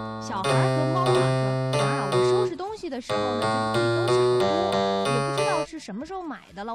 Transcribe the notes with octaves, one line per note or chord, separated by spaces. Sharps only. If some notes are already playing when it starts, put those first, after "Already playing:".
Already playing: A2
C#3
C3
B2
C3
D3
C#3
B2
G#2
A2
A#2
B2
G2
G2
C#3
D3